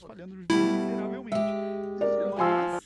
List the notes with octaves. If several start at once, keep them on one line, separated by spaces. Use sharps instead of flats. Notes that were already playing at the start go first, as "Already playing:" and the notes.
B2 G3 A3 E4
G#3 G4 E5
A#4 D5
F3 G#5 C6 E6